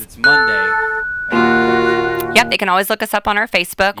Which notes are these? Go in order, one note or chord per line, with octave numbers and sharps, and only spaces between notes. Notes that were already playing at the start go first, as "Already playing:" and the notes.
A4 F#6
D#2 A#2 F4 F#4